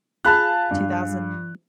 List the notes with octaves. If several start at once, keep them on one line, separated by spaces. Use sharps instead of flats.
F4 G#4 F5 A5 B5 F#6
G2